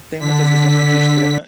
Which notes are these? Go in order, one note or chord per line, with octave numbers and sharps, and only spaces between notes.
D3 B6